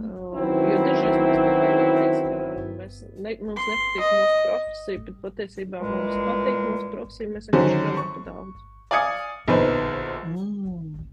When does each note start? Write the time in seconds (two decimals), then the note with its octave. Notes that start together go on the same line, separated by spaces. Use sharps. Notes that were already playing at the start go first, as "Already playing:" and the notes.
0.33 F#2 D#3 E3 F#3 C4 E4
3.56 C6
4.00 D#5
5.80 A#2 E3 G3 G#3
7.53 D3 D#3 F#3 C#4 F#4 C5
7.97 C#6
8.91 D5 F5 G#5 D#6 G#6 C#7
9.48 A#1 B2 D3 D#4 B4 C5